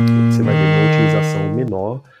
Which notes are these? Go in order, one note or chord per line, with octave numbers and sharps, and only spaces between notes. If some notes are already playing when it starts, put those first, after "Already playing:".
Already playing: A#2
D#3